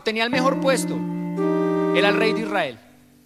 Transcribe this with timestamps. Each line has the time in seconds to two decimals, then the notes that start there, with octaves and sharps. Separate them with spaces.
0.33 F3 D4 D#4
1.37 D#4 G4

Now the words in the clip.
tenía el mejor puesto. Era el rey de Israel.